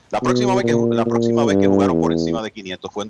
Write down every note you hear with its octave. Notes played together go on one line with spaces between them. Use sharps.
B2
A#2
A#2
G2
E2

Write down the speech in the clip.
La próxima vez que, la próxima vez que jugaron por encima de 500 fue en